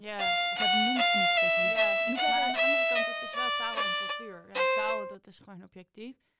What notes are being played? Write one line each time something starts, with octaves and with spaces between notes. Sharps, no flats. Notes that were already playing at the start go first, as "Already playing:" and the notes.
F5
F#5
F5
E5
E5
F#5
E5
D#5
D5
D5
C5